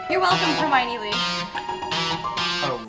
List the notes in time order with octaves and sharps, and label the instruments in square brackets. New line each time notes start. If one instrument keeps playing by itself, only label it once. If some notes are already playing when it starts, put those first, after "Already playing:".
Already playing: [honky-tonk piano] E5 F#5
D#5 F5
[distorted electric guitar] E3 [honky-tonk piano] G#5 A#5
[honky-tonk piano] G#5 A#5
A5 B5
A#5 C6
[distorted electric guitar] F3
[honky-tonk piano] G#5 A#5
G#5 A#5
G#5 A#5
[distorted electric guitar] D#3
[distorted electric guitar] E3 [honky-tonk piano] G#5 A#5
[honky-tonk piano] G#5 A#5
C6 D6
[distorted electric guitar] F3